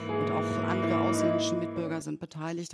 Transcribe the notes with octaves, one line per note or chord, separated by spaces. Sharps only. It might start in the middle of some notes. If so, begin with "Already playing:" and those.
Already playing: G#2 E3 A#3
G#4
E4
E4
D#4
E4
C#4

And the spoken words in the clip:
und auch andere ausländische Mitbürger sind beteiligt.